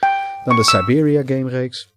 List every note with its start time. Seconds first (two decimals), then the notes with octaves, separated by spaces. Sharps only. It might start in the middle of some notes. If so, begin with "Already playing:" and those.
0.03 G5
0.51 C#6
0.68 E6